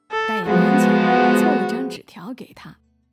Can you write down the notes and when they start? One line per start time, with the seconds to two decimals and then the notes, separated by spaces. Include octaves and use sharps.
0.12 A4
0.46 F3 G#3 B3 F#4